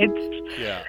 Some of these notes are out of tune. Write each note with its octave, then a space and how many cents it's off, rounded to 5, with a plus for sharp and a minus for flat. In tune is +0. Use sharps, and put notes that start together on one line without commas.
E4 +5 G#4 +0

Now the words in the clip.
It's yeah.